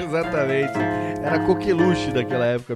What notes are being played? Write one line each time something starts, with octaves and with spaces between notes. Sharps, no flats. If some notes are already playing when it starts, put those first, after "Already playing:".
Already playing: F3
A2 F3 F5
E5
E5
F5
G#2 F3 E5
G#2 F3
G#2 F3 D5
F3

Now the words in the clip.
Exatamente. Era coqueluche daquela época,